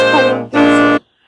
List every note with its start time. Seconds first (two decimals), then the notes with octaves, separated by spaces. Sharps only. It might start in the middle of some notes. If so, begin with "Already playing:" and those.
Already playing: A#2 G#3 D4 C5
0.55 A#2 G#3 D4